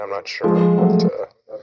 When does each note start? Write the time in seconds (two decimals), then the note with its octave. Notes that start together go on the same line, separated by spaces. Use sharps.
0.43 F3 G#3
0.78 F#3 A3